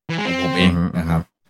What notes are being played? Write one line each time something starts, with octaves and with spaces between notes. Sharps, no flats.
E3
G#3
C4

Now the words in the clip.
ของผมเองอือฮึนะครับ